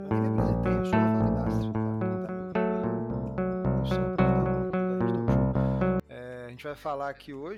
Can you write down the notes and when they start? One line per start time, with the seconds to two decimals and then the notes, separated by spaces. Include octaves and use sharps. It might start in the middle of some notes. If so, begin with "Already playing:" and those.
Already playing: G3
0.11 A2
0.38 A#1
0.66 F#3
0.93 A2 A3 A4
1.20 A#1
1.46 A2
1.75 A2
2.01 F#3
2.29 F#3
2.55 F#3 A3 A4
2.84 A#2
3.10 C2
3.38 F#3
3.65 C2
3.91 F#3
4.18 C2 F#3 F#4
4.46 F#3
4.73 F#3
5.01 A#2
5.28 C2
5.55 C2
5.81 F#3